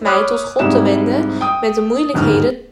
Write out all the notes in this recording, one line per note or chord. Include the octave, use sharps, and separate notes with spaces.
C#5 B5 D6 D#6 F6 F#6
G#2 C3 G3 E4 E7
G5 D#6
G1 D#2 G#2 F6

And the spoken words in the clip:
mij tot God te wenden met de moeilijkheden